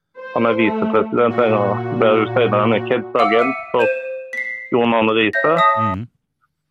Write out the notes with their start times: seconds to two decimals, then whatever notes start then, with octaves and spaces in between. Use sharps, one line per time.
0.16 C5
0.59 A3
1.28 A#2 F#4
3.19 F5 F#5 D6 E6
3.39 E5 C#7 D#7
3.79 C5 D#7 E7
4.33 B6 C7
5.33 C#5 E5 G6 A#6
5.57 E5 A5 D#6 A#6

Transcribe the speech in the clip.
Han er visepresident. Jo senere en kjent agent for Jon Arne Riise. Mm.